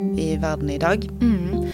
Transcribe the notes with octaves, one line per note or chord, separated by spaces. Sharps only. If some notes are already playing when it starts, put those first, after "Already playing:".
Already playing: F#3 G3 G4
D2
D2
D3
F#3
D2
D2
D3
F4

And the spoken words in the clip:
i verden i dag? Mm.